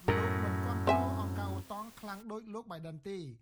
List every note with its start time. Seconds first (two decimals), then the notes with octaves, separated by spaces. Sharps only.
0.08 F#2 A2 A#4
0.87 C4 E5 G#5